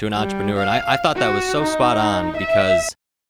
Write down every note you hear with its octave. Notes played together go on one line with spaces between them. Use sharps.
G3
F5
F#4
D#4
E5